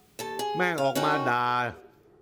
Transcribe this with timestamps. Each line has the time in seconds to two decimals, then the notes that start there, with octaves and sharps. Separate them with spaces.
0.19 D#2 A4 A5
0.39 G#4
0.78 F5
0.95 C#4 D#4 F#4 A#4 F#5 G5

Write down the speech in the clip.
แม่งออกมาดา่า